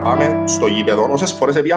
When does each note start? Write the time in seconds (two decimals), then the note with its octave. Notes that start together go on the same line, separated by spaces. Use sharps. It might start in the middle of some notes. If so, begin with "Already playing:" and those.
Already playing: G1 G2 E3
0.15 E4